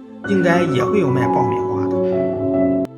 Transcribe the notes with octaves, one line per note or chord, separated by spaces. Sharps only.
F#2 F#6
F#3 F#6
E6
F#3
C#6
F#2
F#2 B5
G#5
F#3
B5
F#3
F#2
F#3 C#5
C#3 E5
F#2 E5
F#2 E5